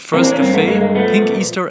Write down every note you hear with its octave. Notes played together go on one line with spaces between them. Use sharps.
E3 A#3 C4
D4
C#4
G2 A#3 C4
A3 B3
G2 G#3 A#3
G#3 A#3
F3 A3 B3
A#2